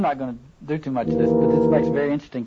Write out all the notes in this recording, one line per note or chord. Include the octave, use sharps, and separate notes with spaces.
D#2 E3 A#3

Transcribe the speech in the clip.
not going to do too much of this, but this makes a very interesting